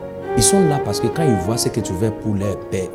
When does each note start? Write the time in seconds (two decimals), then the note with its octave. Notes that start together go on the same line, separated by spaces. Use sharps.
0.25 G4
0.86 G#4
1.17 G4
1.47 F4
1.79 D#4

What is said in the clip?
Ils sont là parce que quand ils voient ce que tu fais pour leur père,